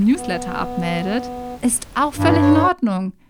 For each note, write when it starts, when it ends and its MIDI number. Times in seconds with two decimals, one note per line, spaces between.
0.15 1.55 59
2.16 2.63 43
2.16 2.36 46
2.16 2.36 52
2.41 2.66 62
2.41 2.66 73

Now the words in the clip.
Newsletter abmeldet, ist auch völlig in Ordnung,